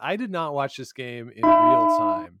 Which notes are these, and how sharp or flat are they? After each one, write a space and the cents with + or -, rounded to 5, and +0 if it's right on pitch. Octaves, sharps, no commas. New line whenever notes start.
D#4 +0 E5 +30 B5 +25